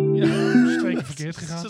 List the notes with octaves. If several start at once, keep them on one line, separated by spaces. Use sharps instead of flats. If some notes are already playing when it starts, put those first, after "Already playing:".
Already playing: D3 A3 E4 G4
E4
B3